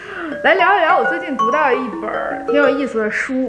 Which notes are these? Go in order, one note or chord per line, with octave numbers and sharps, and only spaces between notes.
D5
B5
G5
C5
C#6
C6
G#4
E4
C#5
C#4
A#4
D#6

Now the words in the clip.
来聊一聊我最近读到一本挺有意思的书